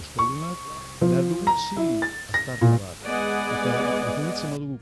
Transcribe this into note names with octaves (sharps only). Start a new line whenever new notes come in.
C#6
F3
A#5
E4
A6
A#6
A#2
G#3 B3 D5 D#5 F#5 G#5